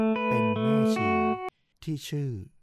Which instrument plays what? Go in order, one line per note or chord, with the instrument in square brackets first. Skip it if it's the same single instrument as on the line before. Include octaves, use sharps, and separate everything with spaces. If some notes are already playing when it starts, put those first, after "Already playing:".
Already playing: [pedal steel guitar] A3
B4
A3
F#4